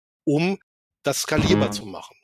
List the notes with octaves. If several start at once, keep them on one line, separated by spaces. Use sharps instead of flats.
A2
G2
G#2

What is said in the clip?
um das skalierbar zu machen.